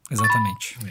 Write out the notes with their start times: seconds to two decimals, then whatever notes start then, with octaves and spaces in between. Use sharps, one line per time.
0.19 C#6
0.24 A6
0.30 B5